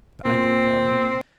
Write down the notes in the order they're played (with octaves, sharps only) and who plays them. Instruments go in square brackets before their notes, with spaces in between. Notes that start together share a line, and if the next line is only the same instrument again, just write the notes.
[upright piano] A#2 [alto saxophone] C4